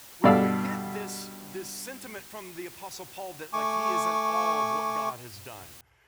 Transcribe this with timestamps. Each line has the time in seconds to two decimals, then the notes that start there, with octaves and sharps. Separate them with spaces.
0.24 G2 B2 A4 D5 F5 E6
3.53 A3 G#5 C#6 D6